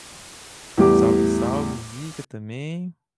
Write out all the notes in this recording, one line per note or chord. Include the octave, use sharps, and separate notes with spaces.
E2 A2 G3 G4 D6